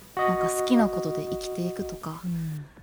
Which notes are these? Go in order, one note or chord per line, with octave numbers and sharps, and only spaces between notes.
F#4 D#5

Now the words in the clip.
なんか好きなことで生きていくとか、うん。